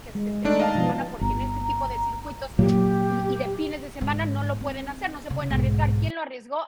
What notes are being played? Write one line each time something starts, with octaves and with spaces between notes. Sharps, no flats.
G#3
A3 D4 D#4 D5
D#5 F5 A5
B2 F3 B3
G1 A#5
A#2 F#3 A#3 G4
G#2 D3
C4
C#3
B1 G#2